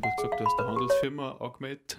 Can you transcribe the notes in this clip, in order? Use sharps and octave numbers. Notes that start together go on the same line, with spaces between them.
F#5
G#4
F5
B5
B4
G4
C#5